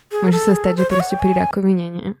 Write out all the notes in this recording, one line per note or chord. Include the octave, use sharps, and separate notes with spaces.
G#4
A#4
A4
G#4
A4
C5
C#5
F#5
G5
G#5